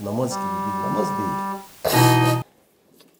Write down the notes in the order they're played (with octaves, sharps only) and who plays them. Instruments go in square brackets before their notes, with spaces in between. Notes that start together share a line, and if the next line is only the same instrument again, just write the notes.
[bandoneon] G3
[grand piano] B2 E3 [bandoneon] D#4 D#5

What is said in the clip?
namaz gibi bir namaz değil.